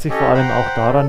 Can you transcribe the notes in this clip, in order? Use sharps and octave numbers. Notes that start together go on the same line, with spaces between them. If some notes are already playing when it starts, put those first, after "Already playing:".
C#4 G4 A4 C#5 D#5
C5 F#5 G5 A#5 B5
A4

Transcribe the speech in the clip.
sich vor allem auch daran,